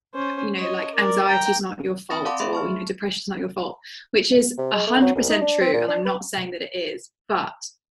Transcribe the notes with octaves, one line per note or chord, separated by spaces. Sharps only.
C#4 C5
C#5 D#5
A#4 D5
G5 A#5
C4 A5 B5 D#6 A6 A#6
D5 F5 F#5 A5 C6 D6
A3 G#4 E5 B5 C6 A6
A5 C#6 F6
C3
G#3
A3
F#3
C2
D#4
D4
C4
A#2
D4
B4